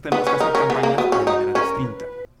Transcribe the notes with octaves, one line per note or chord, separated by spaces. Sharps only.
B3 B4
C#4
D#4 A#4
C#4
B3 G#4
A#3
B3 F#4
C#4
D#4 F#4
C#4 A#4
B4